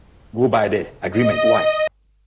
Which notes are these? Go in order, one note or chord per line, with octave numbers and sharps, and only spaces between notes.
D#5